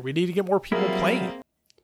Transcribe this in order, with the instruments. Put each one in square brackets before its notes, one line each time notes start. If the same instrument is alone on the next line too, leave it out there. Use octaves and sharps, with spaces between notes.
[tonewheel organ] F#3 [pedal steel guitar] G3 E4 [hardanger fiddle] A#3 C4 [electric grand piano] G#4 A#4 E5